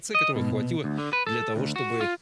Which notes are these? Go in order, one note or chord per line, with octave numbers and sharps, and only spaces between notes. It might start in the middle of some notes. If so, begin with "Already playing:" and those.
D#5
B2
D2
D3
B4
A4
D2
F#4
F4